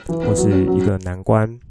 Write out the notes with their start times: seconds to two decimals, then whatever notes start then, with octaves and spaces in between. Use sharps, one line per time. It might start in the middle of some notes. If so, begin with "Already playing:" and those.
0.09 E3
0.23 B3
0.38 F#3
0.53 C#4
0.67 F#3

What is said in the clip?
或是一个难关，